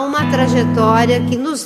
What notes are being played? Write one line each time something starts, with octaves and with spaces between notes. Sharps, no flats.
G#2 E3 B3